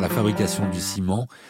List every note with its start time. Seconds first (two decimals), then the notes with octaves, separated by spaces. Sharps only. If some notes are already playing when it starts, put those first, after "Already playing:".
Already playing: G#2
0.10 F3
0.36 G3
0.62 G2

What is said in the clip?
la fabrication du ciment